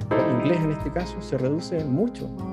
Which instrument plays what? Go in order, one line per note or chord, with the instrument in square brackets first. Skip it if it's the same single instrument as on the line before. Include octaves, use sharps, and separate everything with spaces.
[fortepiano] G3 D#4 E4 A4 C5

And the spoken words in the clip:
inglés en este caso, se reduce mucho.